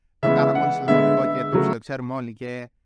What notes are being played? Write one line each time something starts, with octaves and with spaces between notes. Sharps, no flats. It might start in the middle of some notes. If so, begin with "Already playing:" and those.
C#3 E3 G#3 B3 E5
F#5
D3 G#3 B3 E5
C#3 F#3 A3